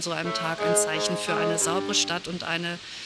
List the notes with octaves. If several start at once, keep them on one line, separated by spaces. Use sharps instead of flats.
A2 A3
G#2 G#3
G#2 G#3
G#2 G#3
G2 G3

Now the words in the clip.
so einem Tag ein Zeichen für eine saubere Stadt und eine